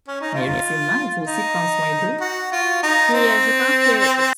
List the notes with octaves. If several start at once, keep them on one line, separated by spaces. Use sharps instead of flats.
C#4
D#4
F4
D#4
F#4
F4
D#4
C4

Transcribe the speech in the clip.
mais ultimement, il faut aussi prendre soin d'eux. Puis euh, je pense que